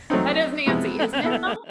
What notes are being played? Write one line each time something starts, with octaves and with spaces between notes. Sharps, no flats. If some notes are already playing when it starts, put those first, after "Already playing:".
F#3 A3 C4 D#4
C3 F3 G#3 B3 E4
B3 E4 A4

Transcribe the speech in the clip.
That is Nancy, isn't it?